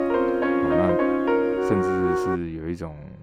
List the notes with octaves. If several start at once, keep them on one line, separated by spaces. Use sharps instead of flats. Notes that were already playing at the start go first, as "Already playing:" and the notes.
Already playing: C#4 F4 C#5 D#5
A#4
C4 C5
C#4 C#5
D#4 D#5
C5
C#4 C#5
A#4
F#4